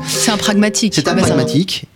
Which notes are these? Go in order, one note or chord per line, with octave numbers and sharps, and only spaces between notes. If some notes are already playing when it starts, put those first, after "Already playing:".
Already playing: D#3 C4
G4 C5
G4 C5
F3 A#3 G4 C5
A#4 D#5